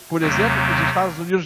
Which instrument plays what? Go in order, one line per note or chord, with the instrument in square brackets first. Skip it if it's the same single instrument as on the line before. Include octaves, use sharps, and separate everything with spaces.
[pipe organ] D#2 C3 F#3 A3 C4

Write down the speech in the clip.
por exemplo, para os Estados Unidos